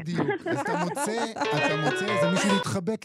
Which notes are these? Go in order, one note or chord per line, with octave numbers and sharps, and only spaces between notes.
A3
D#4
G#4
F#4
A#2
A#4
C#4
B4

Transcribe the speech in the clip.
בדיוק. אז אתה מוצא, אתה מוצא איזה מישהו להתחבק